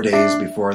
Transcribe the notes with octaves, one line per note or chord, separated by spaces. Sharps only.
D4 E5